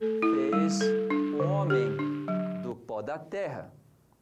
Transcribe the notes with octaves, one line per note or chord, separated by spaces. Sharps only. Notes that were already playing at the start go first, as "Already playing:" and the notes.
Already playing: A3 A4
E4
G3
A4
D4
D3
G4
D4
F#3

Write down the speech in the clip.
fez o homem do pó da terra.